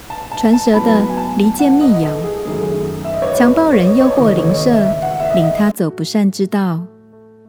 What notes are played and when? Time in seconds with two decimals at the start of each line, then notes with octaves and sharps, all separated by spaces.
0.10 A5
0.32 A5
0.53 A5
0.74 A2 F#3 B3 B5
1.09 G#5
1.17 A5
1.59 F#5
1.81 D#5
2.03 A4
2.24 G#4
2.45 F#2 D#3 A3 G#4
3.05 E5
3.14 D#5
3.22 C#5
3.31 B4
3.73 C#5
3.87 D#5
4.01 C#5
4.16 D#2 C#3 E3 A3 D#5
4.38 C#5
4.45 D#5
4.73 E5
5.02 F#5
5.20 E5
5.30 D#5